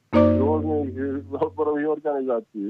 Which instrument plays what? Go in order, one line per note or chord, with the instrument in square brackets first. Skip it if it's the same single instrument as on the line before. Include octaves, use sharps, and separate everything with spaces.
[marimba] F#2 A#3 D#4 C5 D5 D6